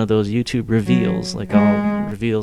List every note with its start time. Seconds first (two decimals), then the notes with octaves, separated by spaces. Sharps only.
0.87 F#3
1.51 G#3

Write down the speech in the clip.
of those YouTube reveals. Like I'll reveal